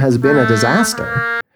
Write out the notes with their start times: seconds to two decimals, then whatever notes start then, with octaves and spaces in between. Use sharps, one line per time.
0.24 A3
0.93 A#3